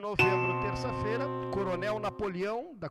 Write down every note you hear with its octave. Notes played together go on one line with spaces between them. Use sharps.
B2 C4 F#4 A5 C6 E7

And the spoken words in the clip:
novembro, terça-feira, Coronel Napoleão, da